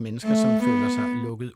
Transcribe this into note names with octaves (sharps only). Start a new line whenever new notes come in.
A3
B3